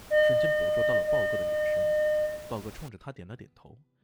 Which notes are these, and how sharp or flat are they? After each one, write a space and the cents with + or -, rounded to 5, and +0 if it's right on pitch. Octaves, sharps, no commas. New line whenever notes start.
D#5 -40
D#5 -40